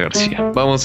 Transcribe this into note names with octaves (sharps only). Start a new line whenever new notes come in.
G#3
A3